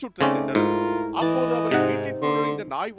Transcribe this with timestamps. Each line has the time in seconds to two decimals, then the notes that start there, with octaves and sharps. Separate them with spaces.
0.21 C#3 A3 C4 C#4 D#4 D5
0.55 G#2 E4 F4 A#4
1.21 E3 D5 D#5
1.71 G#2 C3 C4 D#4 F#5
2.22 D3 C6